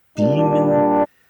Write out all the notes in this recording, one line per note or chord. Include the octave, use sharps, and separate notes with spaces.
A#2 G3 D4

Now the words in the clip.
beamen.